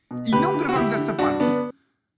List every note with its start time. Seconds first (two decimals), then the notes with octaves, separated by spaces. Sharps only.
0.11 B2
0.33 D2 G4 B4
0.54 D3
0.69 F#4
0.75 D2 E4 G4
0.97 D3
1.19 G2 D4 F#4
1.40 D3 B3 D4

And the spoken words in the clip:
E não gravámos essa parte